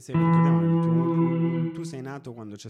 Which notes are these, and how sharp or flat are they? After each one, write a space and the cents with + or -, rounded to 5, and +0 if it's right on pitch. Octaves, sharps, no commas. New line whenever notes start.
E3 +20